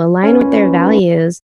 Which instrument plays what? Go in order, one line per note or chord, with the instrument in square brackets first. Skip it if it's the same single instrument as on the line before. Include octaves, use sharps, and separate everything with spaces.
[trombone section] D#2 D#3 A#3 F4 B4 [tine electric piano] C#4